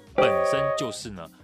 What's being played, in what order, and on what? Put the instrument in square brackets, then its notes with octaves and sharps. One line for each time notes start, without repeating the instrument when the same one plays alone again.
[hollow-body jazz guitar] G4 [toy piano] C5 [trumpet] C#5 [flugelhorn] D#5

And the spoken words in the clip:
本身就是呢